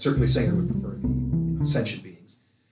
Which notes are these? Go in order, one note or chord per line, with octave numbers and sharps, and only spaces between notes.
C2 C3
F3
A3
G3
C2 C3 B3
E3
D3